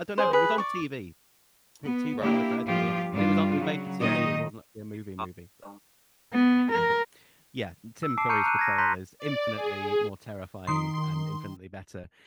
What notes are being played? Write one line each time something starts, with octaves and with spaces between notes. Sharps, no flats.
G#4 C5
G#4 B4
D5 C#6
B3
A#3 D4 E4 G4
G2 F3 F4 G4
G2 G3 D4 F4
C#3 F#3
A#2 D#3 D#4 D#5
B3
A#4
E6
A5 D6 C7 D7
A#5 C#6 F6 G6 C#7 D#7
A#5 F#6 D#7
G#6 A#6
A#5 C6 F#6 G6 A#6 B6
D5
G#4
D#3 C6